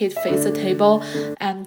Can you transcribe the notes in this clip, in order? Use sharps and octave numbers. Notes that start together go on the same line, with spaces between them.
E5
D3 A3 D4 D5
D3 A3 D4